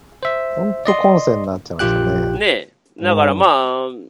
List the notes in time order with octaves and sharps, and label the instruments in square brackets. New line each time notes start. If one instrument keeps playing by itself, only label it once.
[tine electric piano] C5 E5
D5 D#5 C6
A#1 F4 G4 G5 F#6